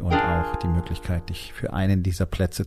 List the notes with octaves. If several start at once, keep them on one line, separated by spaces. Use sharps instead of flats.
D4 F4 G#4 A#4 G5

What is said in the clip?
und auch die Möglichkeit, dich für einen dieser Plätze